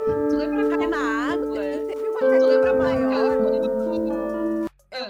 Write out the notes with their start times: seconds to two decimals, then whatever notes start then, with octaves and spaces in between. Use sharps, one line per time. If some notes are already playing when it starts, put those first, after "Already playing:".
Already playing: A4 D5
0.09 D4
0.33 D4
0.56 A4
0.80 D4
1.03 D4
1.27 A4
1.51 A4
1.75 A4
1.98 A4
2.21 C4 C5
2.45 A4
2.69 C4
2.92 C4
3.15 A4
3.39 A3
3.63 A3
3.86 E4
4.10 A3 D5
4.34 E4